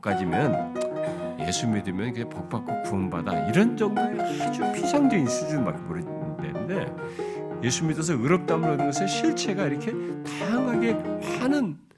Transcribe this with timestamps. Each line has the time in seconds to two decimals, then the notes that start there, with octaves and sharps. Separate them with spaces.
0.10 F#3 F#5
0.27 D#3
0.33 F#5
0.43 F2 D#5
0.53 F5
0.58 B3
0.74 F#3 D#5
0.91 D#3
0.96 D#5
1.07 F2
1.18 D#5
1.23 B3
1.40 F#3 F5
1.55 D#3
1.72 F2
1.88 B3
2.03 F#3
2.20 D#3
2.36 F2
2.52 B3
2.67 G#3 F5
2.84 F3
3.00 D3
3.16 B3
3.32 G#3 F5
3.48 F3
3.64 D3
3.81 B3
3.96 G#3 F#5
4.12 F3
4.19 F5
4.29 D3
4.40 F5
4.46 B3
4.61 G#3 F#5
4.77 F3
4.83 F5
4.94 D3
5.04 F5
5.10 B3
5.26 F#3 D#5
5.42 D#3
5.58 F2
5.74 F2
5.90 F#3
6.06 D#3
6.22 F2
6.39 F2
6.55 F#3 D5
6.70 D#3 B4
6.86 F2
6.98 A#4
7.03 F2
7.19 F#3 G#4
7.35 D#3
7.51 F2
7.67 F2
7.83 A#3
7.99 F3
8.15 D3
8.31 D3
8.48 A#3 G#4
8.63 F3 F5
8.79 D3 F5
8.96 D3 F5
9.12 A#3
9.28 F3
9.45 D3
9.60 D3
9.77 A#3
9.93 F3
10.08 D3
10.24 D3
10.40 G#3 D5
10.56 D#3 D5
10.73 F2 F4
10.89 F2 D#4
11.04 G#3 D#4
11.21 D#3
11.27 F4
11.37 F2
11.48 F#4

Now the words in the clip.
가지면 예수 믿으면 그냥 복 받고 구원받아 이런 정도의 아주 피상적인 수준밖에 모르는데 예수 믿어서 의롭다함을 얻는 것의 실체가 이렇게 다양하게 많은